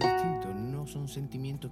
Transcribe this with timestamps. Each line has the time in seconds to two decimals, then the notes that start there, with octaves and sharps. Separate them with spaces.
0.01 F#4 A#5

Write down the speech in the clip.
distinto. No son sentimientos